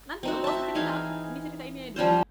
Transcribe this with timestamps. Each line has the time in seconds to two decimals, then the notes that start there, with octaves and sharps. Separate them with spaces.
0.23 C4 D#4 F#4
0.44 E5 A5
0.75 E3 D#4 G#4 F5
1.96 F3 G3 C#4 C5